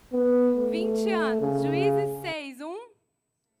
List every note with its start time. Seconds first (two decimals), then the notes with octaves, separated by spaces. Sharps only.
0.13 B3
0.56 A3
1.41 C#3